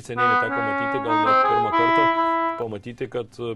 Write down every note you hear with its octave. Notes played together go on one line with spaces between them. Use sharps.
B3
C#4
D#4
C4
G#4
E4
E4